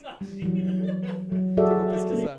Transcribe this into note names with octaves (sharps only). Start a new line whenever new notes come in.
G3
E3 F#3
F#3
F#4 G#4 A4 D5 E5
A#3 C#4 A4